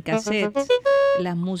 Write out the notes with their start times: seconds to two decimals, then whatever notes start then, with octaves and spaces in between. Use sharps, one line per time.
0.12 A3
0.26 G#3
0.42 G#3
0.56 C#4
0.70 B4
0.86 C#5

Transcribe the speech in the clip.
cassette las